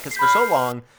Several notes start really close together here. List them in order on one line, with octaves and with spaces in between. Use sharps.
C7 B6 G6 B5 F6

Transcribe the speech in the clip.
Because for so long